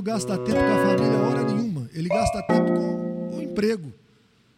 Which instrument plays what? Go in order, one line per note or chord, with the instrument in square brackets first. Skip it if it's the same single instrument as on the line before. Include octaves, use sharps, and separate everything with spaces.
[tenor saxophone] B2
[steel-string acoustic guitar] C#4 F#5 [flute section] B4 C#5
[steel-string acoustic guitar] C#3 [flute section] G#4
[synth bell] D5 E5 F5
F3 G#3 A#3 F4 C5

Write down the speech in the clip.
gasta tempo com a família hora nenhuma. Ele gasta tempo com o emprego.